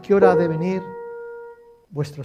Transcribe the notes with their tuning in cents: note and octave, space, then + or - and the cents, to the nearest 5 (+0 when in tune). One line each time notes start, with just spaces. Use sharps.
A#4 +15